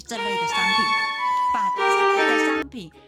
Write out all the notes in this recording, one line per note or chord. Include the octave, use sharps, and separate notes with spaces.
A#4
A5 C#6
B5
G4 A#4
D#4 A4